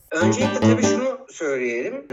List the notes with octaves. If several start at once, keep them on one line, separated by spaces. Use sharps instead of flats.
A2
G3 D4 G4
A2
G3 D4 G4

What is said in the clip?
Öncelikle tabii şunu söyleyelim.